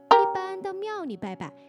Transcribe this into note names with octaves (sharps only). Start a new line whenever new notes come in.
G4 A#4